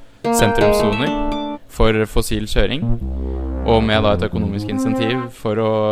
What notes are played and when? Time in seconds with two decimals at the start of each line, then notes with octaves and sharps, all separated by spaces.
0.24 A#3
0.39 G5
0.61 G#3
0.80 A3
0.92 E5
1.06 D4
1.32 D6
2.82 A#2
3.01 C2
3.94 F#2
4.09 F2
4.33 F2
4.55 G#2
4.71 C4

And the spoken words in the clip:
sentrumssoner for fossil kjøring, og med da et økonomisk insentiv for å